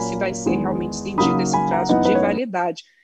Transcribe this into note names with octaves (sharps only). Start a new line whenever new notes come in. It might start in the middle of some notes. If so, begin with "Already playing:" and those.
Already playing: A#2 F#3 A#3 C#4 G#5 B5
E2 D#3 G#3 B3
C#3 F#3 A#3 D#4 B5 D#6
G#5 B5
F#5 A#5
F#2 E3 B3 D#4 D#5 F#5
B4
C#5